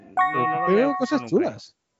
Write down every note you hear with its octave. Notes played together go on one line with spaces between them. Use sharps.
F#5 C#6 A#6